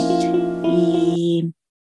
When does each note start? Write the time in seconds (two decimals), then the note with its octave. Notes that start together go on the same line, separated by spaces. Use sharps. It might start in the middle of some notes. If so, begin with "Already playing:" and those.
Already playing: F3 A#3 C#4 D#4 E4
0.10 F4
0.34 F4
0.64 E4
0.94 F4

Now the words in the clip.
y,